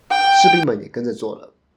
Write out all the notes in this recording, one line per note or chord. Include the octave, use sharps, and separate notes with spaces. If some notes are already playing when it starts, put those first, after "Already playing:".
G5